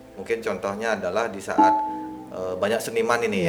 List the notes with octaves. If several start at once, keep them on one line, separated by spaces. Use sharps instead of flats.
D#4